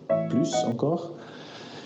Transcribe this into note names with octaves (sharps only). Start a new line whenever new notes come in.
A2 E3 C#5 E5
D#5 F#5